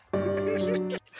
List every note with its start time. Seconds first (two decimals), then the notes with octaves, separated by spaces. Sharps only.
0.13 G2 D5
0.37 D4
0.61 F#3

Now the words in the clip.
Eles,